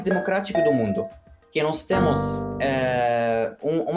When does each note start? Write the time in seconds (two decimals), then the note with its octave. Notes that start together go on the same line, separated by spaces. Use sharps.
0.11 D5
0.55 E5
1.93 G1 A#3